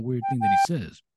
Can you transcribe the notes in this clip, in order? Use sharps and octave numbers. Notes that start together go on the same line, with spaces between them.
G5
G5